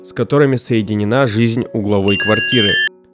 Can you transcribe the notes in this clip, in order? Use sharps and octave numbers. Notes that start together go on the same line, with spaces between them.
F7
G#6
F7
G7
A6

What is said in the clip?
с которыми соединена жизнь угловой квартиры–